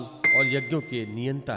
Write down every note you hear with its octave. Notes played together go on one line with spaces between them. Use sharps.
C7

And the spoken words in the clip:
और यज्ञों के नियंता